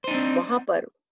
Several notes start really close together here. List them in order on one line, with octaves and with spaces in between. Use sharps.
C5 D#4 D4 C4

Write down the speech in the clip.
वहाँ पर